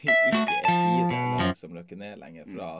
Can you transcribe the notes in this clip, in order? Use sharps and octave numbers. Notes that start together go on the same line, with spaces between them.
E5
A3 F#4
G#5
F3 A5
B2
F#2 F3